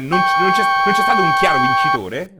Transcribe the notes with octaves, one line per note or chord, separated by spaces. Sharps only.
G5 C#6